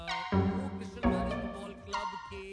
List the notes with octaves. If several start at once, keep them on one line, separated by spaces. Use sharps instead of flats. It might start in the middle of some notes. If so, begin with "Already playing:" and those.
F#5 A#5 C6
F#2 G3
B1 A#3 G4 C#5
D5
A#5 C6 F6